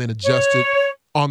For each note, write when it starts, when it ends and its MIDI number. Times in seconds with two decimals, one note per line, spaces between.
0.24 0.90 73